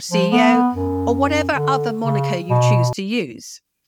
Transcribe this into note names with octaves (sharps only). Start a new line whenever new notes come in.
F3
B3
F#2
D3
C#3
B2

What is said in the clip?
CEO or whatever other moniker you choose to use.